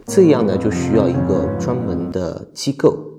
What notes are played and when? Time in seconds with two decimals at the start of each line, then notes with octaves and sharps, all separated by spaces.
0.08 A2 A#3
0.29 F3 B3
0.51 F2
0.71 C3 F3
0.93 F2 C4
1.14 C#3 F3 C#4
1.35 G#2 B3
1.57 F3
1.78 F2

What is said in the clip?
这样呢，就需要一个专门的机构。